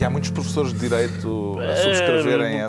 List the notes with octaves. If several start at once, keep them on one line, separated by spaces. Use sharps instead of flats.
G2 C#3 F3 A3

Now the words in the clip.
E há muitos professores de Direito a subscreverem Uh, essa...